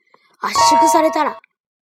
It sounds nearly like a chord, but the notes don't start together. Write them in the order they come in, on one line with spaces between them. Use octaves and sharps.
C#6 A#5 E5